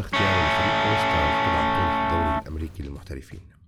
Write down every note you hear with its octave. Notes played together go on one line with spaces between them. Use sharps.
A3 C#4